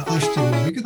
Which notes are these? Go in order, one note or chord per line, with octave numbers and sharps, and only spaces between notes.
F#4 A4
E4 G#4
D4 F#4
C#4 E4